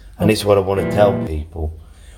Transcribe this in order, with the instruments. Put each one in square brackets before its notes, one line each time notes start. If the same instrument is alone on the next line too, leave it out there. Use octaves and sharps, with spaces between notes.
[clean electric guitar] A#2 F3 G3 [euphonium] E3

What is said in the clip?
And this is what I want to tell people.